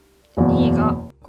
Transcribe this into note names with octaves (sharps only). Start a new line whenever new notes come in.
F#1 E2 B2